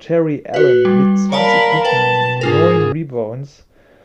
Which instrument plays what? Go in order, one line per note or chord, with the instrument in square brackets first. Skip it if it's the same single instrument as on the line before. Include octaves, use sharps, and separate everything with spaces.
[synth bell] F#4 B4
G3
[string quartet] A#4 F5 B5 [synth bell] C#5 D5 A5
[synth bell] B4 G5 [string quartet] A5
[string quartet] G#2 G#4 [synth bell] D4 F4 A#4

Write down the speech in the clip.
Terry Allen mit 20 Punkten, 9 Rebounds.